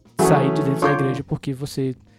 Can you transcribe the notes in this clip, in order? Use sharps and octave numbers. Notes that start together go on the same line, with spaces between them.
E3 F#3 A3 C#4 F#4 G#4
D3 F4 C#5 C6 D6 G6